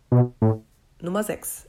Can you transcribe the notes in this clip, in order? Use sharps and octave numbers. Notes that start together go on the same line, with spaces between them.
B2
A2